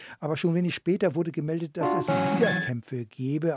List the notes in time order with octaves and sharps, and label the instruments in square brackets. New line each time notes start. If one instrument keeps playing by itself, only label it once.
[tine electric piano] D4 F4 F#4
[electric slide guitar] E3 F#3 F#4 [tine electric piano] C#4
[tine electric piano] G#6 A6